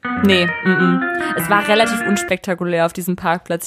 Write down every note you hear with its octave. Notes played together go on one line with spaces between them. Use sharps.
B3
F#2
D#5
A#4
F#4
C4
F4
D#4
E3
D4
A#3
F4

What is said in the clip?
Nee, mm -mm. es war relativ unspektakulär auf diesem Parkplatz.